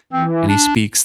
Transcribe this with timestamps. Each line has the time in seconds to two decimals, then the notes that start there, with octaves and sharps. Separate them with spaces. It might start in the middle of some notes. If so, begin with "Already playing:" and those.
0.13 E3 C4
0.49 D4